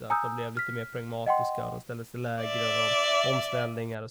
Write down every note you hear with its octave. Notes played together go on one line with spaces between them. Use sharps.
G#5 A#5 D#6 E6 G6
F6 B6
D#5 F#5 G5 C6
D5 E5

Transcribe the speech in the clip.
Att de blev lite mer pragmatiska och de ställde sig lägre och de, omställningar och